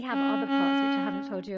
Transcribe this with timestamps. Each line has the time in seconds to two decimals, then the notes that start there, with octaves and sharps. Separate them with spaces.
0.12 C#4
0.49 C#4